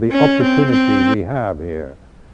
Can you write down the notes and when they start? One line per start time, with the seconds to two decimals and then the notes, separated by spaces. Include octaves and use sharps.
0.12 C#4
0.42 C4
0.71 C4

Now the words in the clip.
the opportunity we have here